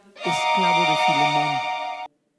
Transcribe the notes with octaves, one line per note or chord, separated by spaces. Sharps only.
D#5 F5 F#5 A#5 D6